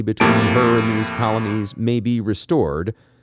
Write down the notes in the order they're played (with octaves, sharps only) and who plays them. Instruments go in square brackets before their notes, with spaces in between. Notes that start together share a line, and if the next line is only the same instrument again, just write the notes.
[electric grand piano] F2 A2 A#3 G4 A5 D7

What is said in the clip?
between her and these colonies may be restored,